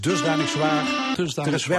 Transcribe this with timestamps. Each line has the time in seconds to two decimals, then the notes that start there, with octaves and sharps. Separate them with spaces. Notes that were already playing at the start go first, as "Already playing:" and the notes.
0.10 D4
0.25 D4
0.40 E4
0.54 D4
0.69 D4
0.78 C4
0.87 D4
0.98 C4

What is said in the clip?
dusdanig zwaar. Dusdanig er is zwaar.